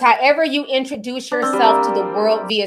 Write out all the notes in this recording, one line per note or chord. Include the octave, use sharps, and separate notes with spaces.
D4
C4
G3
A#3